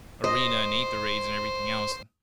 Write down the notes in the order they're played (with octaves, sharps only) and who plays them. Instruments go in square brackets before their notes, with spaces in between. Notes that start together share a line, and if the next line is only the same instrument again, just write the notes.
[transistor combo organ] C5 [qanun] D#5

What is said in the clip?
arena and aether raids and everything else,